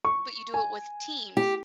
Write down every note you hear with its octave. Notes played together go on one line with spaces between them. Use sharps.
C#6
G#5
G4